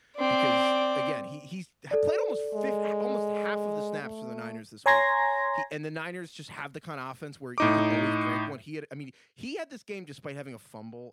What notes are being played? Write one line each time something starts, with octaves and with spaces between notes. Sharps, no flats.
C4 D5
A4 D5
G#3
A3
C#5 G#5 A#5 C6 G#6 A#6
A2 D#4 D6